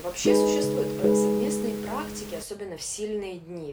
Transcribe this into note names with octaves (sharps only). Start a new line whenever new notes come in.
G#3 D#4 G#4 B4
C#3
G#3 D#4 G#4 B4